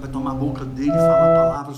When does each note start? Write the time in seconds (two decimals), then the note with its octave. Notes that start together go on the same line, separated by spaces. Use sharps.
0.12 C4
0.89 E3 E5
1.18 E3